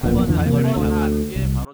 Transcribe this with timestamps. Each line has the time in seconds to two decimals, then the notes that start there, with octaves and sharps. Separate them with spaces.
0.03 D1 A#1 A#2 B3
0.28 F2 D3 E3
0.45 C3 A#3
0.76 D2
1.36 C2